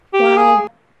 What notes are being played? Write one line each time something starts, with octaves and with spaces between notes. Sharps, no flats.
G4
G#4